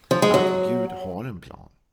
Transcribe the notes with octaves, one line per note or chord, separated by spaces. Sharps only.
F3
G#3
F#3